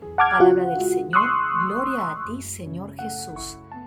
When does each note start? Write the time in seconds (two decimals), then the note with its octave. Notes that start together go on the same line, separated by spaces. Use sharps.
0.18 F#5 A5 D6 F6 G#6
0.40 F4 F#4 F#5
1.13 C6 C#6 D#6 E6 F#6